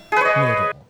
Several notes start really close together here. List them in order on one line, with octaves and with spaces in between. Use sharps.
G#4 B4 C#5 D#5